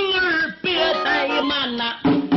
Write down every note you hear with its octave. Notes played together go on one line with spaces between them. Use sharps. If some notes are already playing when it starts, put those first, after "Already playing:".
F#3 C4
F#3 C#4 D#5
F4 G#4 G5
F3 B3 A#4
C6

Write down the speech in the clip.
儿别怠慢呐，